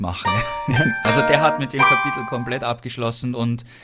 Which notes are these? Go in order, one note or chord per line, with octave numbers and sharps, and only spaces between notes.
D5 A#5
G5 A5
A#3 D#4
G5 B5 C6 D6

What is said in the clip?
machen. Ja. Also der hat mit dem Kapitel komplett abgeschlossen und